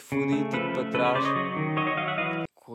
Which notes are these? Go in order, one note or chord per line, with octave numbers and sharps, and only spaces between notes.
C#3
A3
F3 A4 B4
A3
C#3 A4 B4
B4 C#5
C#3 C5 D5
C#5 D#5
F#3
D#3
F#3 C#5 D#5
C#5 D#5
F#3 D#5 F5
E5 F#5
E3 D#5 F5